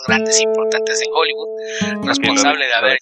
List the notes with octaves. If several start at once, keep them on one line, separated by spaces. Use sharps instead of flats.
A3
G#3
C#4
C#4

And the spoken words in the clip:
grandes e importantes en Hollywood, responsable de, haber